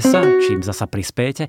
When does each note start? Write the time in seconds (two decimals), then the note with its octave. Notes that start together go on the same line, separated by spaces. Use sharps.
0.05 C4
0.14 C#5
0.23 F#4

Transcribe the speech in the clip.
sa, čím zasa prispiejete